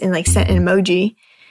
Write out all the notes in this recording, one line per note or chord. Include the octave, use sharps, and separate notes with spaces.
F2
F2